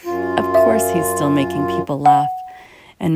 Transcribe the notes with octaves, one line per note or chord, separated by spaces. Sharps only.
F#2 F4
E5
F#5